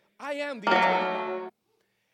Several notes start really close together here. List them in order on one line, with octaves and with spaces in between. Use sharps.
A#3 F#3 A3